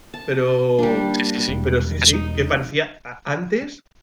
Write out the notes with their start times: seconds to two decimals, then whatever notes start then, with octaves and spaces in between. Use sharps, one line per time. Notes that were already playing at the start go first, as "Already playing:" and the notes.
0.14 A5
0.79 G3 A#3 D4
1.49 E1
2.13 D#4